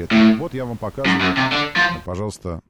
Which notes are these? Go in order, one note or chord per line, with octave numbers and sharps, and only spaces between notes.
A2
F#2
F#2
C3
D3
F3